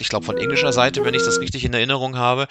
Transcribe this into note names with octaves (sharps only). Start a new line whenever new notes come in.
E2
F2 B4
A#4
B4
G#4
A4
F2 A#4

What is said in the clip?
Ich glaube von englischer Seite, wenn ich das richtig in Erinnerung habe.